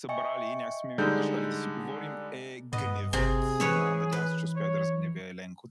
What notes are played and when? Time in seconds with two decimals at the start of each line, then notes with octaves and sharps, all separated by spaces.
0.09 D#5 E5 G5 G#5 C#6 C#7
0.98 D3 G3 G#3 D#4 G6
2.73 G2 B3 D#5
3.13 G1 C3 G#4
3.60 E3 B4 C#5 E5
4.12 B4
4.56 C#5